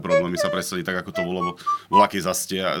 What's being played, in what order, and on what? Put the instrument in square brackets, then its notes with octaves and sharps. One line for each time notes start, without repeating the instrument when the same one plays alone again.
[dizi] C#5
E5
D5
E5
C#6
D6
B5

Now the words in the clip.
problémy sa presadiť tak, ako to bolo vo voľakej za, stia,